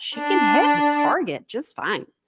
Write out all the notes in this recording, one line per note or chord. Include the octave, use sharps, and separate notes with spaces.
D4